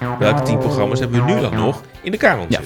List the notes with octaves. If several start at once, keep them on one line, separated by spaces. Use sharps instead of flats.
B2
C3
D3
C3
D3
C3
D3
C3
B2
A2